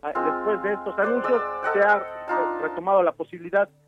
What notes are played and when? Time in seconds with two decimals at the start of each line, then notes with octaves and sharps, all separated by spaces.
0.15 G#3 C4 F4
1.02 C5 D5 F#5
1.24 G#3 D5 E6
1.63 A4 D#5 F#5 G5
2.28 D4 D#4 F4 A5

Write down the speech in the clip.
después de estos anuncios se ha re- retomado la posibilidad